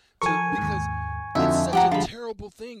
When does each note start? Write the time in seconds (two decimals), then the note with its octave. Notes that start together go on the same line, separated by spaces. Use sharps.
0.22 F3 A4 A#4 G#5 C#6
0.58 D#2 G#2
1.35 F2 D3 D#4 F4 F#4 E5
1.73 F3 G4 F#5 A#5
1.92 D3 G3 G#3 F4 B5